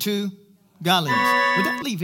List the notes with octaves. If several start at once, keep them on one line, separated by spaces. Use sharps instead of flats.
B3 C#5 B5 A6